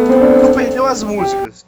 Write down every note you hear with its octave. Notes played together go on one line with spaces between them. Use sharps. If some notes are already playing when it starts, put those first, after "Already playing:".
Already playing: A3 B3
C4
D4
G4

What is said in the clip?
Tu perdeu as músicas.